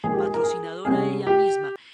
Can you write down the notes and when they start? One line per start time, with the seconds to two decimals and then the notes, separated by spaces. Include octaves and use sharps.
0.04 D#2 D#3 G#3 G#4
0.13 G4
0.24 G#4
0.34 A#4
0.44 G#4
0.85 C2 C3 G3 C#4 G#4
1.27 G4